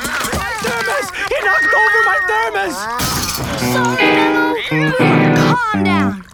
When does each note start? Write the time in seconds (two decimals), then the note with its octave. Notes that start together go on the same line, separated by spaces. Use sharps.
1.44 A#6
3.62 B2
3.99 D#4 G4 G#4 B4
4.71 D#3
4.99 B2 D3 D#3 F3 G3 B3
5.74 G2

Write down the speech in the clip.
My thermos! He knocked over my thermos! Sorry, Memo. Boomer, calm down.